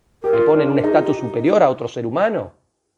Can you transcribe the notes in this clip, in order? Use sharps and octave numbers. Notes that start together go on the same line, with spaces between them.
G4 A#4
F4
D4
D#4 G#4
F4
G4